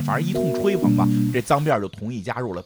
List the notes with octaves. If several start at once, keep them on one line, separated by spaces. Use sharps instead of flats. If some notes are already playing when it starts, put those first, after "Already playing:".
Already playing: D3 G3 A#3
B3 F#4 A#4 E5
B2 G3 A#3 D4